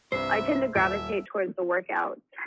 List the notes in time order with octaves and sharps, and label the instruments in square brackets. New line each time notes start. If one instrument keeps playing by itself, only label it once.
[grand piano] C2 G2 C3 [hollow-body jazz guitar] C5 [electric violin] E5
[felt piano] D#1 [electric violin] E5 [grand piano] D7